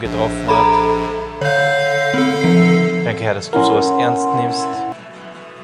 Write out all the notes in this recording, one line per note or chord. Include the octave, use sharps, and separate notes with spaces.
A#1
A4 A#5 B5
D3 C#5 F5 G6
D3 C4 A4
F3 C7
C#4 E4 A#4 F#5 C6